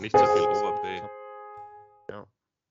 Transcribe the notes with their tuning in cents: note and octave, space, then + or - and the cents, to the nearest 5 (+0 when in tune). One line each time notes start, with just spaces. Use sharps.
G#4 +0 C5 +0